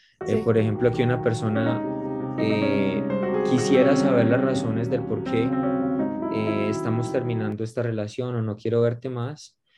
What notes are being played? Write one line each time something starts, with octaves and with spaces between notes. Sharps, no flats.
D#2 F#4
F#3
D#2
D#3
D#3
F#3
F#3
D#2
C#4
G#3 D#4
C3
C3
C3
C2 D#4
D#4
G#3
C#4
C2
G#3
C2 C5
F#4
C3
G#4
D#3
F#4
C2
C4
D#3 C#4
C2
D#3
C2
D#2
F#3
D#2
F#3
F#3 C4
C#3
C4
F#3 C#4
D#2
G#2 D#4
F#3
E4
D#3
E4
F#3
D#3
D#3
D#3
F#3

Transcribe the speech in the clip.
Eh, por ejemplo, aquí una persona eh, quisiera saber las razones del por qué eh, estamos terminando esta relación o no quiero verte más.